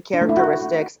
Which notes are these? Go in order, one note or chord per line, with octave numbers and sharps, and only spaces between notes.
D4
A3
E4
F#4